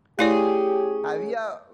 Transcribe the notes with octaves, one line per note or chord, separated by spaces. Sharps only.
A3 C#4 E4 G4 G#4 D5